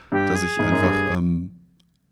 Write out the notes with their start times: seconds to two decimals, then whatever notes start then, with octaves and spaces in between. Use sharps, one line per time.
0.12 G2 G4
0.35 G#4
0.59 G#2
0.72 F#2
0.83 G2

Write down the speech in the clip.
dass ich einfach ähm,